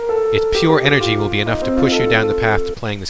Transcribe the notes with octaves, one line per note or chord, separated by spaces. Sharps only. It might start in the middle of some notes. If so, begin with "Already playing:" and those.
Already playing: A#4
A4
G4
G4
G4
F4
D#4
C4
F4
A4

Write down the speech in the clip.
Its pure energy will be enough to push you down the path to playing this